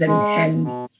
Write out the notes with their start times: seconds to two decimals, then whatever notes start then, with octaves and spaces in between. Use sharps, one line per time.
0.07 G#3
0.64 B2